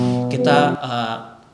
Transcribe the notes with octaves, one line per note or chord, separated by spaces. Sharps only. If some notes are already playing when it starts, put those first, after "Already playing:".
Already playing: B2
C3 F3 B3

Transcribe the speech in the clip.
kita uh,